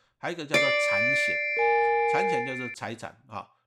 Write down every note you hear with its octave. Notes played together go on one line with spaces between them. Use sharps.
D5 A6 C7 D7
A#4 G#5